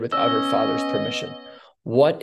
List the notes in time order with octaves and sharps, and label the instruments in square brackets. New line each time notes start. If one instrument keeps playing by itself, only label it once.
[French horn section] B3 [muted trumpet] C#4 [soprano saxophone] D#5 [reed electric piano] E6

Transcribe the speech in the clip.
without her father's permission, what